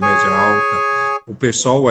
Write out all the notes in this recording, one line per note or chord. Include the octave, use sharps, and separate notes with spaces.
G#4 C#5 G#5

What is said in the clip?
média alta, o pessoal